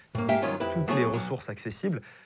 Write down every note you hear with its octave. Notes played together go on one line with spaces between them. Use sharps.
A2 A#3
A#3 G4 E5 F5 G5 G#5
D#3 F#3 C#4 F4
F2 E4 G4 B4
F#3 A3 B3 F#4 G#4 C#5
B1 F#3